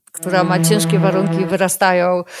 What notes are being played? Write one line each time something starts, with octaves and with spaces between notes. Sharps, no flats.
E3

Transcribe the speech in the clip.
która ma ciężkie warunki, wyrastają